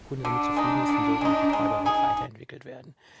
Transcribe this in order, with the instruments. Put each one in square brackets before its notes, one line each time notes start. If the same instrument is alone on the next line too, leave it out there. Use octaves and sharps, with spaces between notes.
[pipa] D3 [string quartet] D4
[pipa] G#3 D#4
D3
G#3 D#4
G#3
D#4 G#4